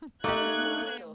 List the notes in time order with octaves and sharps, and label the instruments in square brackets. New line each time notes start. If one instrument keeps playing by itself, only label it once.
[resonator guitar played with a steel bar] A3 [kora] A#3 [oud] D#4 G4 [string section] F#6 G#6